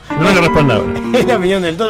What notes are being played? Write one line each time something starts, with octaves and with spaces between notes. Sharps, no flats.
D4
G3
A#3 B5
G3
A#3
A#2
F#3